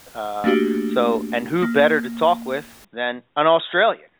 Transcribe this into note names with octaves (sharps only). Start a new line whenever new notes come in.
A3 A#3 D4 F#4 G4
A#3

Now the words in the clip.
Uh, so, and who better to talk with than an Australian?